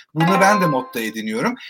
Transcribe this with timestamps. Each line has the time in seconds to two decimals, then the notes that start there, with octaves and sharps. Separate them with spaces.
0.20 C#4
0.27 F4
0.34 C4
0.41 C5